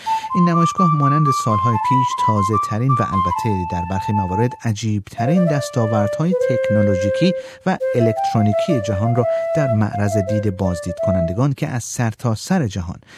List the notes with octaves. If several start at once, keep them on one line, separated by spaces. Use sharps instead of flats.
A5
C6
D6
D6
D6
D6
C6
A5
B5
C6
B5
C6
D6
D6
C6
B5
A5
F5
C5
D5
E5
D5
B4
C5
C5
E5
G5
F5
E5
D5
D5
F5
F5
E5
F5
E5
C5
D5
E5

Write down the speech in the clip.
این نمایشگاه مانند سالهای پیش تازه ترین و البته در برخی موارد عجیب ترین دستاوردهای تکنولوژیکی و الکترونیکی جهان را در معرض دید بازدید کنندگان که از سرتاسر سر جهان